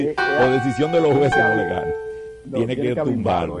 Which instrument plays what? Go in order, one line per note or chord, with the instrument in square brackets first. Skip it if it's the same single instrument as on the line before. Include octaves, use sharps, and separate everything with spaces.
[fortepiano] F#4 G4 [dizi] F#5
[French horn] A4 [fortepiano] G5